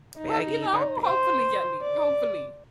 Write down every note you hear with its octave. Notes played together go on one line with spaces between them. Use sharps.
D#4
C5
D5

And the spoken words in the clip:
Yeah, well, I can you eat know, that thing. hopefully, Kelly. Hopefully.